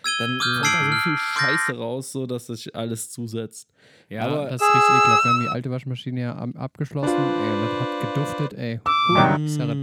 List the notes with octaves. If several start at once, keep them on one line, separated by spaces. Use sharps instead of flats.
E6 G#6 D#7 G7
D6 D#6 F6 G6
A5 E6 G#6 C7 D7 F#7
F6
C6 D6 F6 G6 A6 A#6
G#4 E6
D4 F4 B4 C5 D5
D6 E6
G2 D#3 F#3 E5 G5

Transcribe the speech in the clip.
dann Die kommt da so viel Scheiße raus, so dass sich alles zusetzt. Ja, Aber- das ist richtig ekelhaft. Wir haben die alte Waschmaschine ja abgeschlossen, ey, und das hat geduftet, ey. Huh, Mm.